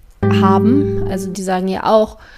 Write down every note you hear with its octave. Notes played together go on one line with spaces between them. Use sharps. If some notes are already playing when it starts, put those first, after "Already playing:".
G#2 F#3 G#3 G4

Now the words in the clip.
haben. Also die sagen ja auch,